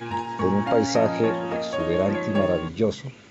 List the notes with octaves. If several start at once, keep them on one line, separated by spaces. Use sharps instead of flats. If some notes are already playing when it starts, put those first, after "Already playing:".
Already playing: A#2 G#5
A#2 A#5
A#2 C#6
C#4 F5
F3 D#5
F3 C#5
A#3 D#5
C#5
D#4
C#5
F3
C#5
D#3 C#5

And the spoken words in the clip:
con un paisaje exuberante y maravilloso,